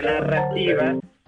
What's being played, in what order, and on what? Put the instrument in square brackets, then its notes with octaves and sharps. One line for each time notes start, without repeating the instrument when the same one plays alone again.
[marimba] A#4 B4 D5 F5
D3 F#3
C5 C#5 F#5 A5 A#5 A6
G4 A4
B2 A4 C5 D5 G6 G#6
F3 C4 G4